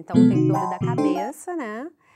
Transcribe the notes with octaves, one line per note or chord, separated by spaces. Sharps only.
B2 F3 F#3 G#3 B3 A4
C3 D#3 D#4 F#4
D#5 F#5 G5 A5 B5 C6
B2 D3 E3 F#4
D4 D#4 A4 C5 G5 C6
F5 G#5